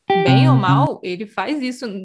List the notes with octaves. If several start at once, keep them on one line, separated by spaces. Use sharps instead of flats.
G4
C3
C#3